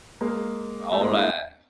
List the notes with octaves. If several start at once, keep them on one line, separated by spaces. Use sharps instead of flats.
G#3 A#3
G3 A3
G#3 A#3
D4 E4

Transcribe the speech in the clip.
Ora oleh,